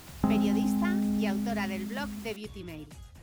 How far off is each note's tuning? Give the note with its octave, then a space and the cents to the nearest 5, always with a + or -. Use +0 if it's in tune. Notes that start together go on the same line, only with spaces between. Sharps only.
G#3 +0 C4 +0